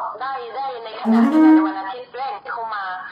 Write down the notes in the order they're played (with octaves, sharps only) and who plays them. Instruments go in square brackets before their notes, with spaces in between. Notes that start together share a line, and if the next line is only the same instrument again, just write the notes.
[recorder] A3
A#3
C#4
D#4